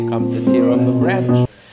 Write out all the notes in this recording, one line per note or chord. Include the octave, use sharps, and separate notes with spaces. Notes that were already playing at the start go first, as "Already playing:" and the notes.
Already playing: A#2 A5
C4
C4
B2
B2
B2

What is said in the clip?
come to tear off a branch.